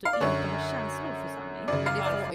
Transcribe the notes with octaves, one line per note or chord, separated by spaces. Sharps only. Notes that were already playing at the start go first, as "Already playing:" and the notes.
F5
D5
F#2 D3 C#5
F#2 C#3 D5
F5
D5